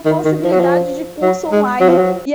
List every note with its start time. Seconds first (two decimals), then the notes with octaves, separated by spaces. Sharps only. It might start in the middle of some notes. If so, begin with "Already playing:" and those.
0.05 D#3
0.25 D#3
0.44 F3
0.52 F#3
0.60 F3
1.22 F#3
1.52 G#3
1.81 F#3
1.89 F3
1.98 F#3